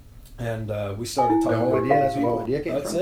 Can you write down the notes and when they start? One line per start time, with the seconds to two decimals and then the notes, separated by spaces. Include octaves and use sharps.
1.18 G#5
1.30 E4
1.49 C5
1.73 G4
1.91 F5
2.23 F4